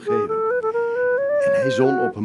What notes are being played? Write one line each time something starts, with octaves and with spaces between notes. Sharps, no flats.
G#4
A4
B4
A4
A#4
B4
C#5
D5
C#5
C5
F#4